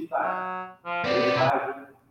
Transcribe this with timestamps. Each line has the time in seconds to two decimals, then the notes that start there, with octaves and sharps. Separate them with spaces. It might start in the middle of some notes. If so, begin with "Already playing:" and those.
0.22 F#3
0.86 F3
1.04 B3 C4 D5
1.36 C3 E4 B4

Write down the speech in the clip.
estágio, que é o estágio